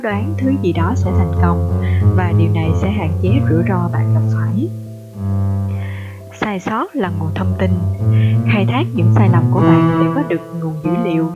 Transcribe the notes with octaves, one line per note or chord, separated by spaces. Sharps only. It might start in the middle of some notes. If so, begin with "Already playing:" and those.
G2
G2
F#2
F2
F2
F#2
G#2
G#2
F2
F#2
A#2
A2
G2
G2
F#2
G2
A2
A#2
A2
B2
E3
F3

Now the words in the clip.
đoán thứ gì đó sẽ thành công, và điều này sẽ hạn chế rủi ro bạn gặp phải. Sai sót là nguồn thông tin khai thác những sai lầm của bạn để có được nguồn dữ liệu